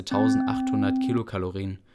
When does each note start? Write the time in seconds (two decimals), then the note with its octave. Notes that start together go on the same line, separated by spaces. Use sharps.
0.11 C4